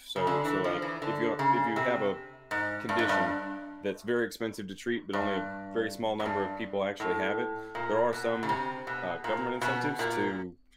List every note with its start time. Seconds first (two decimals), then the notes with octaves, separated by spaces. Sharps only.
0.16 C#3
0.27 D3
0.45 E3
0.64 F3
0.82 E3
1.02 D3
1.39 C#3
1.76 C3
2.51 G#2
2.89 G2
2.99 G#2
3.09 G2
5.13 G2
6.20 F#2
6.26 G2
7.00 A2
7.75 A#2
8.13 B2
8.43 C#3
8.49 C3
8.87 B2
9.24 A#2
9.62 B2
9.99 A#2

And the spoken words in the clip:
So so like if you if you have a condition that's very expensive to treat but only a very small number of people actually have it there are some uh, government incentives to